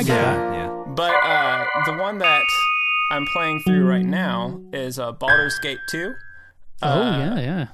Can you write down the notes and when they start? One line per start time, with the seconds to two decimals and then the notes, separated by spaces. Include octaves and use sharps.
0.09 F3 A#3 D4 A#4
1.09 D5 F#5 B5 C6
2.24 D#6 C#7 D#7 F7
3.67 F#3
5.28 G6 G#6